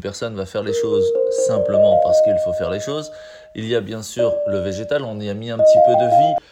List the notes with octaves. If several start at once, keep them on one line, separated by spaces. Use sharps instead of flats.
A#4
A#4
C5
C5
D5
D#5
F5
D#5
D5
D#5
F5
G5
F5